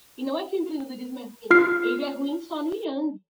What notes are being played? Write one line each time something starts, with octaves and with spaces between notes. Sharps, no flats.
F4 F6 C7